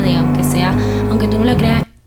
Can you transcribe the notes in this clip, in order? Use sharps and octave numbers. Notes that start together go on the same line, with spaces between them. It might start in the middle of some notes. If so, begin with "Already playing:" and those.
Already playing: F#1 D3 B3
G#1 G#2
F1 D#2 D3 F#3